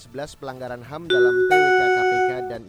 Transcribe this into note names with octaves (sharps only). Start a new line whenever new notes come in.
F#4
F#5